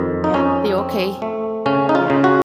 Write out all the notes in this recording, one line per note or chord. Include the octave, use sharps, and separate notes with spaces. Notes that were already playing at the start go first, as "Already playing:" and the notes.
Already playing: F2 D#3
D#4
F2 C#4
C4
A3
C#3 C#4
D#4
F4
C#3
F#4